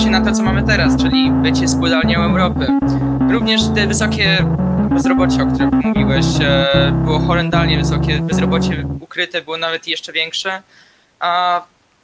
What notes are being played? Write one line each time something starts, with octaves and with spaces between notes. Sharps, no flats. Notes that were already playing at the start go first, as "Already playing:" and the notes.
Already playing: C2 C3 A3
C#2 C3
C4
C4
C4
E2 C#3
D#2 C#3 A3
G#3
F#3
A3
C4
C#4
C2 C3 C#4
C#4
C4
A3
E2 C#3
A3
E3
D#2 C#3 E3
F#3
G#3
C#4
C4
C#2 C3
C#4
C4
A3
C#2 C3 G#3
E3
D#3
E3
C2 C3 E3
C#2 C#3 E3
D#2 C#3 F#3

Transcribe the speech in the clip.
się na to, co mamy teraz, czyli bycie składalnią Europy. Również te wysokie bezrobocie, o którym mówiłeś, e, było horrendalnie wysokie, bezrobocie ukryte było nawet jeszcze większe a,